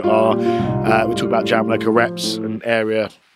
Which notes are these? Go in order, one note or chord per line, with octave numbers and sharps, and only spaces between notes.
G3 F4
G4
A#2
F4
C2
D#4
A2 F4
G3
A2
A2
F3
A2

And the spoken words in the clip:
our. Uh, we talk about Jam local reps and area